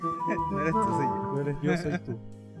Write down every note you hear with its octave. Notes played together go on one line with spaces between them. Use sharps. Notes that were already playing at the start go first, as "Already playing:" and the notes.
E3 D6
B5
E3
B5
G3
D6
A3 B5
G3
E3 A5
G3 A5